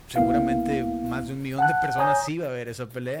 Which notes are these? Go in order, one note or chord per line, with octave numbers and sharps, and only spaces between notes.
C2 A#3 B3 E4 F5
F#5 A5 F#6
C#5 G#5 A#5 D#6 G6